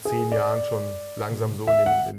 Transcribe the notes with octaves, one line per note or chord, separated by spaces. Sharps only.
G#4
D5
E5
F#5